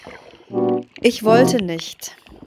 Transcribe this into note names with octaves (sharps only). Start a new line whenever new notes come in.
A#2 G3 B3 D4 F#4
C3 F3 A#3 D#4 F#4